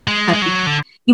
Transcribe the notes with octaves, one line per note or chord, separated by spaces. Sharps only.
G#3
G#3
F#3
D3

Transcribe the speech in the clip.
Fati. Y